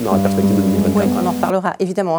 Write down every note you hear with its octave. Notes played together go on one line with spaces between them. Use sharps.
G2
G2
G#3
B3